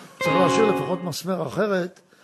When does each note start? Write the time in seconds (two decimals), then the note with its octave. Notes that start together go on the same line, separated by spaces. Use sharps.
0.21 C5
0.26 G#4
0.30 C#4
0.35 F#4